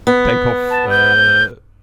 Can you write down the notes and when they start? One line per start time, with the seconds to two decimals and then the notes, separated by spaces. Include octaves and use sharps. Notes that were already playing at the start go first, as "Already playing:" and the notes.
0.07 B3
0.71 A5
0.90 G6